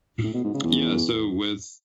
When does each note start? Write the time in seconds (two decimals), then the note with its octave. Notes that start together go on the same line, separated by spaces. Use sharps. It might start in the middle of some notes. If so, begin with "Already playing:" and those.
0.23 A2
0.34 B2
0.44 G#2
0.54 C#3
0.64 E2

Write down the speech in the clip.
Yeah. So with